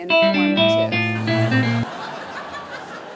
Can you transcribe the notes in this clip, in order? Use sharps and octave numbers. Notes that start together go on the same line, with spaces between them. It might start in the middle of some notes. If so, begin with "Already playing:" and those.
E4
G3
D4
A2 E4
A2 F4
A#2 E4
C4
A#3